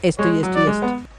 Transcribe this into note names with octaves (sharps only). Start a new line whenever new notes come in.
G#3 C#5
F#3
D5
G#3
B3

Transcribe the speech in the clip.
esto y esto y esto.